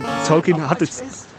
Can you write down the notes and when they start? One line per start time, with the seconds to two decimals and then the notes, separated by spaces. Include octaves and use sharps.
0.01 A4
0.04 A#3
0.07 C#4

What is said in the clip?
Tolkien hat es